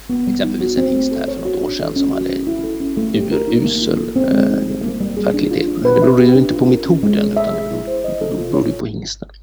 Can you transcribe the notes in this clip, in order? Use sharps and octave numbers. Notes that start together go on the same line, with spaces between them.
B3
G3
D#4
F#4
C4
A3
A4
C#5
F#4
D4
A4
C#4
F#4
C#4
E4
A4
C#4
A3
G4
A#4
D#4
A#3
F4
A4
C4
G#3
D#4
G3
A#3
G3
G#4
D4
F4
D4
B4
E5
G4
D4
F4
A#4
C#4
G#3
C#5
E5
G#4
E4
C5
D#5
A4
F4
C#5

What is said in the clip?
exempelvis en hingst här för något år sedan som hade urusel fertilitet. Det beror ju inte på metoden utan det beror, ju på hingsten.